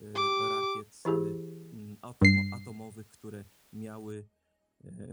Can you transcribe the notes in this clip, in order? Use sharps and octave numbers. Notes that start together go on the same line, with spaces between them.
G4 D6
E3 E4 G4 G#4
G2 C7